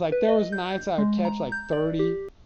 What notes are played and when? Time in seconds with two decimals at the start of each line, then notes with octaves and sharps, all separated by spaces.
0.12 B4
0.28 D#5
0.52 G6
0.98 G#3
1.25 A#5
1.52 G6
1.73 D5
1.99 G4